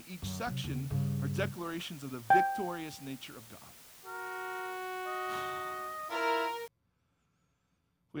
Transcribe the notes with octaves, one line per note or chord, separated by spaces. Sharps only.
F#2 D3
C3 F#3
D#2 C#3
G2 C#3
G5
F#4 A#4
D#5
E4 F4 A#4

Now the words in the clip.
each section are declarations of the victorious nature of God. We